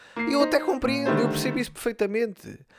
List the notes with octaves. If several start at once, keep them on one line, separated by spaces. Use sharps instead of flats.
A#3 C7
D#4 C5
A#2
D3 D#3 G3 A3 C5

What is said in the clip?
Eu até compreendo, eu percebo isso perfeitamente.